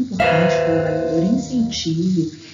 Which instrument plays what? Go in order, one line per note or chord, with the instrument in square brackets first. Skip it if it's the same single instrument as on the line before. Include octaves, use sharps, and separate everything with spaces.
[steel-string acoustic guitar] D#2 F5 [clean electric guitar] B4 C5 E5